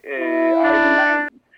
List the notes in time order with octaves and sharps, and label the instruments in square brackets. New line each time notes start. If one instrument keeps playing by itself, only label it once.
[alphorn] E4
[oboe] D4